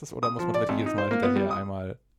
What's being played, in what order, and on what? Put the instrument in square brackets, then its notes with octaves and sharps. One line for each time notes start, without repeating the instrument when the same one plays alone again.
[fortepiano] D#6
F3
D5
G#1
D#4
C5
A#3
B3
G3
D#6